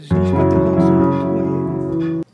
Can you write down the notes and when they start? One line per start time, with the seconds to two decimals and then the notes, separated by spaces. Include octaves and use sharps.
0.11 F#2
0.32 C#3 F#3 E4
0.56 F#2
0.77 C#3 F#3 E4
0.99 C#3
1.22 F#3 E4
1.43 C#3
1.66 F#3 E4
1.88 E3